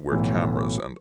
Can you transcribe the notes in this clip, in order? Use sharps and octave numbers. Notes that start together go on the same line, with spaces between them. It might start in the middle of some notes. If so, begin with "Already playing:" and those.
B1 A2 E3 A3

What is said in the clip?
where cameras and